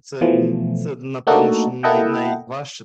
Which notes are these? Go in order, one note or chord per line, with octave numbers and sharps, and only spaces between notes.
B2 E3 F3 A3
A3 A#3 D4 D#4 F#4 A4
A#3 E4 A4 D#5 F#5 G5